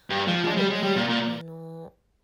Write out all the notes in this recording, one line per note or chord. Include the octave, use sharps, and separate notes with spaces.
G2
F3
G#3
G3
G#3
G3
A#2
A#2